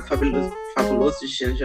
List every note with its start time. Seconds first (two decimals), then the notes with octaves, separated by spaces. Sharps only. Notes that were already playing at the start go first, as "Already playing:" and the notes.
0.10 F#4
0.22 A4
0.32 F#3 G#4
0.51 G#4
0.55 A4
0.78 G#3 C5
1.01 C#5